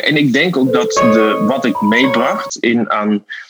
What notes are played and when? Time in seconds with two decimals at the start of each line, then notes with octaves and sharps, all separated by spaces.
0.67 A4 B4 C5
0.96 C#5 D#5
1.75 A#5 B5
2.04 C#5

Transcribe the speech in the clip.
En ik denk ook dat de, wat ik meebracht in aan,